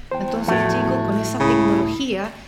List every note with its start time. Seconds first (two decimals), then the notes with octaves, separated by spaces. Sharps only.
0.11 E2 C5 G5
0.48 A2 F3 A3 F#4
1.40 C#2 C#3 E4 B5 D#6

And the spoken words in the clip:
Entonces el chico con esa tecnología